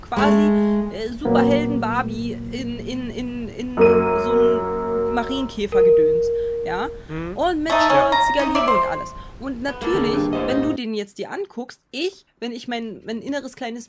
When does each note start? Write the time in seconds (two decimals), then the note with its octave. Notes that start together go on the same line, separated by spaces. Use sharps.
0.16 G#3 A3
1.25 A#2 F#3 A#3 B3
3.77 F#2 A#3 D#7
5.72 A#4
7.70 A3 D#4
7.90 C#4
8.12 A#5
8.39 D#4 D#5
8.55 D5 E5
8.68 C5
9.68 B3
9.81 A#3 A4
9.93 D3 D#3 G#4
10.13 G2
10.33 A2 C5 D#5
10.50 D#4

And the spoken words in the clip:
Quasi äh, Superhelden Barbie in, in, in, in so ein Marienkäfergedöns. Ja? Mhm. Und mit Ja. schnulziger Liebe und alles. Und natürlich, wenn du den jetzt dir anguckst, ich, wenn ich mein, mein inneres kleines